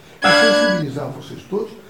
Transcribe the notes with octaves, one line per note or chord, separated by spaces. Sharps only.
D4 F5 F#5 B5 E6 F#6 G#6